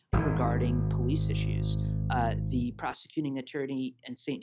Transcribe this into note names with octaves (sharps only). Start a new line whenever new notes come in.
D#1 G#1